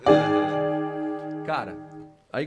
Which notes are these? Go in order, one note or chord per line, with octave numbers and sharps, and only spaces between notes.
D#3 G#4 D5